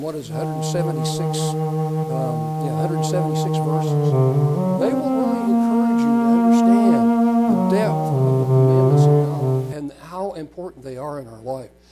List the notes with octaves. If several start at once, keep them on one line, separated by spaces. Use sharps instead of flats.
D#3
D#3
D3
C3
D3
F#3
C4
C4
A#3
A#3
F#3
D#3
C3
C3
D3
C3